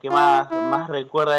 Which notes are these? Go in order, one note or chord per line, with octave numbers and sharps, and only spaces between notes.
F4
E4